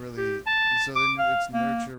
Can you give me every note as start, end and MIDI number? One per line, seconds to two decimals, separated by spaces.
0.17 0.36 67
0.47 0.85 81
0.96 1.12 86
1.19 1.43 77
1.53 1.83 58